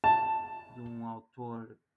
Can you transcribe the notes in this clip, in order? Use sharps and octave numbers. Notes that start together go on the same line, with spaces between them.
A5